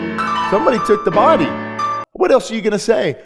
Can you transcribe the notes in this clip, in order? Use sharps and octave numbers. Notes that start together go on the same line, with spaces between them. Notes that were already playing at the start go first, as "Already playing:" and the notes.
Already playing: F#2 E3 A3
E6
D6
B5
A5
D6
A1 A2 F#3 A3 D4
D6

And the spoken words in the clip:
Somebody took the body. What else are you going to say?